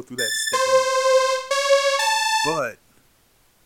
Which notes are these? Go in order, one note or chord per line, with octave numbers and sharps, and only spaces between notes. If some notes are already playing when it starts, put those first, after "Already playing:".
A6
C5
C#5
A5